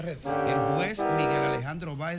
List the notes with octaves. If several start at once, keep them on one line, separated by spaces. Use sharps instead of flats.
D3 A#3 C#4 G4
G3 B3 E4 G4 A#4